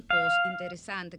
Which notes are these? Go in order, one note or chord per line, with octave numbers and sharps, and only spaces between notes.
F5